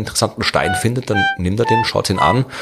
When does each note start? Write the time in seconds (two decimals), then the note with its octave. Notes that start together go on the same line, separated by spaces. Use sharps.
0.63 F#5
1.14 G5
1.66 A5
2.17 B5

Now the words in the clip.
interessanten Stein findet, dann nimmt er den, schaut ihn an